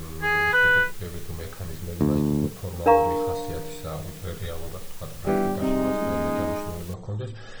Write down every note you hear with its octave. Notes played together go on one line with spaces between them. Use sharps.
G#4
B4
D2
D4 A#4 F5 A#5 C#6
G1 E3 G3 G4
C3 G#3 D#4
D#1